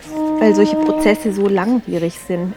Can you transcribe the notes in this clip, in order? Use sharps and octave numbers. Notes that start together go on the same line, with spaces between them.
D#4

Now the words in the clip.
weil solche Prozesse so langwierig sind.